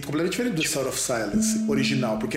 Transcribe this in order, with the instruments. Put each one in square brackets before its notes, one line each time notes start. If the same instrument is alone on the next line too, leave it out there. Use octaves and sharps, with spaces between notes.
[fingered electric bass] A3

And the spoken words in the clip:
completamente diferente do Sound of Silence original, porque